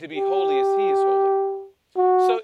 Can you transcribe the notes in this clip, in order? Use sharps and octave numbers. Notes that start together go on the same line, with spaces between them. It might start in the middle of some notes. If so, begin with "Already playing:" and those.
G4
F#4